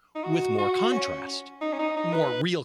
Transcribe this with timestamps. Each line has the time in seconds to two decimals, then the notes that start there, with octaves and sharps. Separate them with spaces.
0.15 D#4
0.24 F#4
0.58 F#4
0.93 C#4
1.61 D#4
1.73 C#4
1.79 D#4
1.96 D#4
2.13 B4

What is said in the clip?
with more contrast, more real